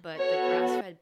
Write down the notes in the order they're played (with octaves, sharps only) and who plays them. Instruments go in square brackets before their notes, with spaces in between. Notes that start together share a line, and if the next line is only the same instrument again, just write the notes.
[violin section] B3 F#4 A4 C#5